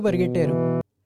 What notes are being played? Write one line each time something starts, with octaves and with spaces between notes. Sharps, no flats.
B2
E3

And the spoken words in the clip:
పరిగెట్టారు.